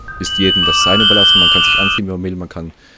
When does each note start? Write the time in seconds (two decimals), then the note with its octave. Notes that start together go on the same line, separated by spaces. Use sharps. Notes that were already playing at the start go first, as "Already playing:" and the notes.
Already playing: D#6
0.08 G6
0.26 G6 F#7
0.44 G6 F#7
0.63 D6 E7
0.81 F6 F#7
1.00 F#6 G7
1.12 G7
1.18 F#6
1.24 F#7
1.36 F#6 F7
1.54 F#6 E7
1.65 D#7
1.72 D#6 E7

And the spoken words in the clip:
ist jedem das Sein überlassen. Man kann sich anziehen, wie man will, man kann